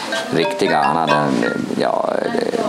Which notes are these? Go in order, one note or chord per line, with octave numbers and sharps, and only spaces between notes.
E5 G6
G4 D5 A#5
D#5 A#5 F#6 A#6
B5 G#6
D5 E5 A#5 B5 C#6 G6
F6 A#6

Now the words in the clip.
riktiga, han hade en, ja,